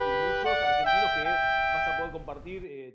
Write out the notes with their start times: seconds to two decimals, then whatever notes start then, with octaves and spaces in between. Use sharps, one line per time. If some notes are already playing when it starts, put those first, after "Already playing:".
Already playing: G4 B4
0.45 D5 F#5
0.84 E5 G5
1.24 E5 G5